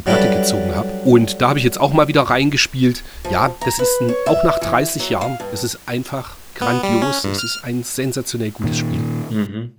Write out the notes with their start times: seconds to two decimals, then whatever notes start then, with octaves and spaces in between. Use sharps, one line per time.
0.07 F#3 G3 D4 E4 A4 B4
3.25 F3
3.61 A#5
3.79 B4
4.09 C#5
4.26 E5
4.61 E3
4.99 F#3
5.21 F5
5.40 G2
6.62 B3
6.83 G3
7.02 C#4
7.24 G2
7.38 F6
8.64 A#2 D#3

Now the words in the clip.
Platte gezogen habe. Und da habe ich jetzt auch mal wieder reingespielt. Ja, das ist ein, auch nach 30 Jahren. Es ist einfach grandios. Es ist ein sensationell gutes Spiel. Mhm.